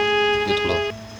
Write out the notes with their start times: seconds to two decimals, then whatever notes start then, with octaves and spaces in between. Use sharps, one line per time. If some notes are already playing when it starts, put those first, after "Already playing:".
Already playing: G#4
0.49 G#4